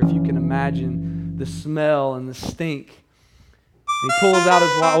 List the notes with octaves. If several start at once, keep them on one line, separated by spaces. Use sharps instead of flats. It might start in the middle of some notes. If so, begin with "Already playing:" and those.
F#1 E3 F3 C#4
D6
F5
F4
B4
C4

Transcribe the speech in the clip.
If you can imagine the smell and the stink. And he pulls out his wallet.